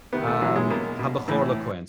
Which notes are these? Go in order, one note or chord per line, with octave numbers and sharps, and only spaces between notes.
C3 D#3 B3
A3
C3 E3 F#3
G#3
B2 A#3
B2
A2 E3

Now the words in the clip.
um, habachor lakohen.